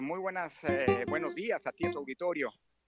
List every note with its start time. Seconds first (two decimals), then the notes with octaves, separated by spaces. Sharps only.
0.68 F4
0.88 G4
1.07 F4
1.83 F4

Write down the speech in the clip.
Muy buenas, eh, buenos días a ti, a tu auditorio.